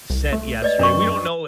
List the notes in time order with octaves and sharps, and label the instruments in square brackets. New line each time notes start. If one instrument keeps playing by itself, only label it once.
[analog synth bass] C2
A3
[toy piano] B4 D5 D#5
[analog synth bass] F#2 [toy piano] D4 A#4 C#6